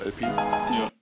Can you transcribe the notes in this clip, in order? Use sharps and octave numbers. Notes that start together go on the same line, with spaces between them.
D#3 G#3 B3 F5
G#5
G#5
A5